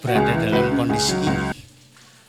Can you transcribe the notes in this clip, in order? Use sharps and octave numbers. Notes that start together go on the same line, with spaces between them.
F#4
C#2 G#4
E3
C#2 F#4 B4
C#3
C#2 G#4
F#3
C#2 F#4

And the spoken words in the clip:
berada dalam kondisi ini?